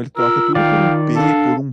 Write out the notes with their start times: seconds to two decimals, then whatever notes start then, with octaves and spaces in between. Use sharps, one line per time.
0.17 F4 A#4 E6
0.55 D#3 D5 F5 G5
1.16 D4 A4 F5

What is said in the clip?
ele troca tudo por um P, por um